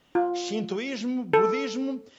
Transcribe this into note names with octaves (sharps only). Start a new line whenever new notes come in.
F4
A4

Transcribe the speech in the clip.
shintoísmo, budismo,